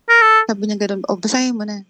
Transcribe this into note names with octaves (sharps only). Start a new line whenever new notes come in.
A#4
A4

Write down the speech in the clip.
Sabi niya gano'n, oh, basahin mo na.